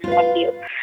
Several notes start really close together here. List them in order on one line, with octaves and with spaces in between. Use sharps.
F4 B4 F5